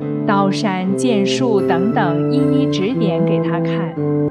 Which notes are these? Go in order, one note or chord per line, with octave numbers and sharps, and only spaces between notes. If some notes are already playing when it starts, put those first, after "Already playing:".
Already playing: D3
C3
C3
D3
E3
E3
D3